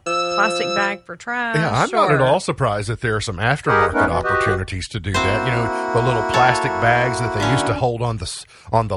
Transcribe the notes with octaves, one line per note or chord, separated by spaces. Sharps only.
F3 E6
G4 G#4 A#4 B4 D#5 F#5
A3 B3 C#4 D#4 A#4 B4
B2 E3 B3
F#4 G4 B4 D#5
A#3 C4 E4 F#4 C5
A4 C#5
D3 C#4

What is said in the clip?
plastic bag for trash. Yeah, I'm not at all surprised that there are some aftermarket opportunities to do that. You know, the little plastic bags that they used to hold on the on the